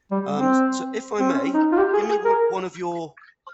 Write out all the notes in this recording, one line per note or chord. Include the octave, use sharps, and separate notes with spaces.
G3
C4
C4
C#4
D#4
F4
G4
G#4
G#4
A#4